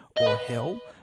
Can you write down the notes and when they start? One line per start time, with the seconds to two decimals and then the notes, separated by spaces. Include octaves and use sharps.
0.17 D#5
0.26 B4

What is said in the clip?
or hell.